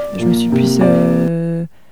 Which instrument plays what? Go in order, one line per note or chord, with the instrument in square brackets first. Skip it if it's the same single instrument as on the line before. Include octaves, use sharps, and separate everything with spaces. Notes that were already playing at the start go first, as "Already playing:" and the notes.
Already playing: [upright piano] D5
A#2 F3 A#3
C3 A#3
C3 A#3 D5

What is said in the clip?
Je me suis plus, euh,